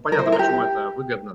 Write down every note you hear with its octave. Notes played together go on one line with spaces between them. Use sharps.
A#4
C5
E4
A#4
G4